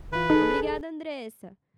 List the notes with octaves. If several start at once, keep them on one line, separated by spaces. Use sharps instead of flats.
E3 F4 B4
D#4 G#4 A4